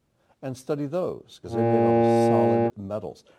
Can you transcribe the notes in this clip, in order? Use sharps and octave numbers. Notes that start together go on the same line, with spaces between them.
A#2